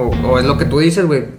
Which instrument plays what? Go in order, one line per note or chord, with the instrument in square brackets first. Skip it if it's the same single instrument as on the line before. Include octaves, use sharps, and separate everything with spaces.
[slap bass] D#1 E2 A#2 A#3